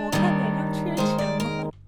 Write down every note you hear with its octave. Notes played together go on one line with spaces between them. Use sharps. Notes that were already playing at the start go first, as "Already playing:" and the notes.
Already playing: D4
D#2 D#3 G3
D#2 D#3 G#3 C5
D5
A#4